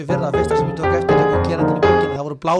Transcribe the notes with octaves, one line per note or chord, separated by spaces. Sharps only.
C#3 F3
D#2 G#4
A4
C#3 F3
F2 G4
D3 F3 A#3 D#4 G#4
F2
D3 F3 A#3 D#4
F2 G#4